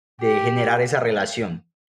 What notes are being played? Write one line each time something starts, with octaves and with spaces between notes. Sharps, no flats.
G4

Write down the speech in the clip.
de generar esa relación,